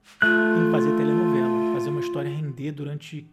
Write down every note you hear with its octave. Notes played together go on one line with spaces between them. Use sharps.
A3 F4 F#6